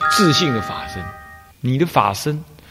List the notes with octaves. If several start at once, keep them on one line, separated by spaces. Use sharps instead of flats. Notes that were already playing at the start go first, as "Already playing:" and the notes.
G4 D#5 D#6 F6 G#6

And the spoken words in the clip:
自信的法身。你的法身，